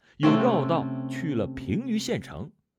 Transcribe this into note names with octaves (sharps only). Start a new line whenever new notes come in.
C3 A3 C4 C#4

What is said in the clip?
又绕道去了平舆县城，